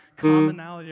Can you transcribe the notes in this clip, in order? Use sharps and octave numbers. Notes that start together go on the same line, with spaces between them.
D#3